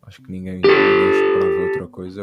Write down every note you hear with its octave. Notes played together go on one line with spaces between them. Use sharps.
G4 A4